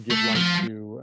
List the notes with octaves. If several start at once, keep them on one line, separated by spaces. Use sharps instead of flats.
A3
F3